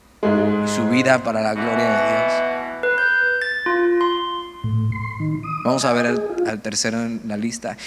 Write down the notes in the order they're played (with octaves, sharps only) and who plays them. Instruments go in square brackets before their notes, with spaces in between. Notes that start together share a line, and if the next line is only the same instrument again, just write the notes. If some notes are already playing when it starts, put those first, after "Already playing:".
[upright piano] G#2 G#3
[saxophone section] B2 E3
[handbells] B4
G6
A6
F4
C6
[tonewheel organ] A2
C6
D#3
D#6
D#5
G#5
D#5
G#4
F4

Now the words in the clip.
y su vida para la gloria de Dios. Vamos a ver al, tercero en la lista.